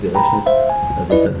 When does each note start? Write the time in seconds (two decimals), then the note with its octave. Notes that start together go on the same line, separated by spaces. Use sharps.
0.15 G5 A#5 B5
0.46 C5 E5 F5
0.70 G#5
1.10 E4 B4 D5 D#5